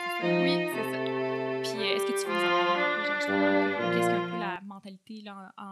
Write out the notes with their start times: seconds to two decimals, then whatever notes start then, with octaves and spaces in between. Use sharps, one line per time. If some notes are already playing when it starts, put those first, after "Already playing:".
Already playing: F4 F5
0.22 F3 D#4 D#5
0.73 C3 A3 A4
1.75 G3 G4
2.27 F3 F4
2.77 D4
3.28 G2
3.79 A#2 F3 F4